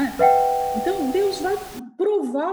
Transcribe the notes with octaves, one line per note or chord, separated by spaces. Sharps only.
B4 E5 F#5 G5